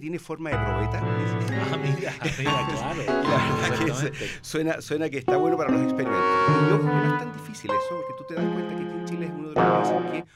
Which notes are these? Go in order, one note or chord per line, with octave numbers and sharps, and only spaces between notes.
C2 A2 E4 A4 F#5 G#5 D#6
B2 D3 F3 B3
F#3 G3 C4 G#4 A#6
C#2 A5 C#6 F7
B3 C#4 F#4 G#4 E5
F1 F2 A2 C6
F#4
C4 D#4
C#4 F#4 A#4
D3 D#3
B3
C5 C6
F3 G#3
G#1 G#2 B2 F3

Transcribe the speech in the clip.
tiene forma de probeta? Dice. Ah, mira, mira, claro. y la verdad que suena, suena que está bueno para los experimentos. Y ojo que no es tan difícil eso, porque tú te das cuenta que aquí en Chile es uno de los países que,